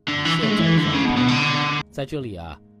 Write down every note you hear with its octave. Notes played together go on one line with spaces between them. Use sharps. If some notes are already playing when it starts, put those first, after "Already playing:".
D3
E3
A3
G#3
E3
D3
C#3
B2
B2
D3